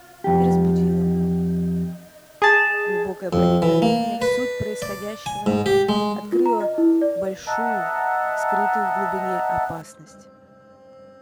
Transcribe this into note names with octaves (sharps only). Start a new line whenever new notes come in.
F2 G4
G#4 A5
F2
E3
A#3
B4
D5
G#5
G#2
G4
G#3
F4
A#5
D#5
E4
D5
D#5 E5 F#5 A5 A#5